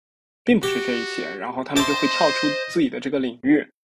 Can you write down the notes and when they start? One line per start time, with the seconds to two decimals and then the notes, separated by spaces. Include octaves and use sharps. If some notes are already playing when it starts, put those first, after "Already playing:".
0.63 F#4 G4
1.76 C5 D#5 E5 A5 C6 D6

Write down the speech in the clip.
并不是这一些，然后他们就会跳出自己的这个领域，